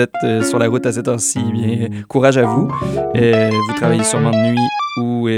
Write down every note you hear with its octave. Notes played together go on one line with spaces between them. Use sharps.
F5
C#4 F4
G#2
G4 F5 F#5 A#5 B5 D6
C#3 E3 B3
C6 C#6
C#2 F#3 D5
F4 G#4 A#4 E5 F#5
C2 G2 A#2
E5
C6
D4
E3
A3
D3
E5
G#5
D6